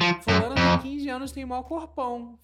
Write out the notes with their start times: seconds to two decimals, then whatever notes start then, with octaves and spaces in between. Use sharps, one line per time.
0.01 F3
0.28 F#2
0.57 F2